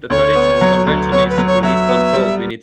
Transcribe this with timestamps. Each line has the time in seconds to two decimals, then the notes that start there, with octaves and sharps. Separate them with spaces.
0.10 D2 C#5
0.35 B3
0.61 F#3
0.87 D2
1.12 F#3 C#5
1.30 B4
1.38 F#3
1.47 C#5
1.63 F#3 E5
1.89 B3
2.14 G3